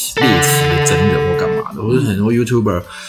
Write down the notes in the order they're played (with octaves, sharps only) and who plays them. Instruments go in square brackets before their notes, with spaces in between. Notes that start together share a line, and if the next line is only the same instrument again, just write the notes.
[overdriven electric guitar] A4 F#5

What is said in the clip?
猎奇的真人或干嘛的，或者很多 YouTuber